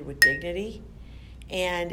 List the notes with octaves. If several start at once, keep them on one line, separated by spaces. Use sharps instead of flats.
A#6